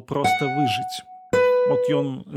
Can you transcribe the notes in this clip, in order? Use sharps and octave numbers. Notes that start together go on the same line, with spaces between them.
F#5
B4